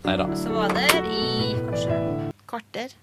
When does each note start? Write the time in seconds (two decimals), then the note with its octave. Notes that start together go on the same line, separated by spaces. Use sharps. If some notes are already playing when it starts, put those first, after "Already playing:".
0.05 F#3 D4
0.22 D3
0.27 E4
0.38 A3
0.50 A4
0.55 F#3
0.71 F#3 A4
0.89 F#3
0.94 F#4
1.05 A3
1.17 B2 A4
1.39 A2 B4
1.56 A2
1.72 E3 D5
1.89 A2 E5
2.06 D3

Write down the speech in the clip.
Nei da. Og så var dere der i kanskje Kvarter.